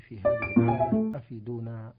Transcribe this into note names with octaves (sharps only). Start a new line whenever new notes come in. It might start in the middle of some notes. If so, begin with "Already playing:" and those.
D5
D7
A#2
G#5
E5
A3